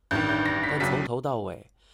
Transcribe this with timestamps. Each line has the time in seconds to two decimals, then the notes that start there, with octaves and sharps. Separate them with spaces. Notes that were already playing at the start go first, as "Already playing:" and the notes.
0.11 A1 G2 D#3 G6
0.29 G6
0.46 A#6
0.63 B6
0.80 D#2 C#3 F#3 B6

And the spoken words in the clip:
但从头到尾，